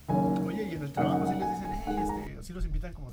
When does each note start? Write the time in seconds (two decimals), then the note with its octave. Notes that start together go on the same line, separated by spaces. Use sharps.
0.09 F#1 F#2 D#3 A#3 C#4 G#5
0.97 G#1 F#2 C#3 A#3 D#4 F#5
1.13 F#5
1.27 F#5
1.42 G#5
1.65 G#5
1.86 D#2 D#3 G#3 F#5
1.97 G#5
2.09 A#5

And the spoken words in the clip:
Oye, y en el trabajo sí les dicen, hey, este, o sí los invitan como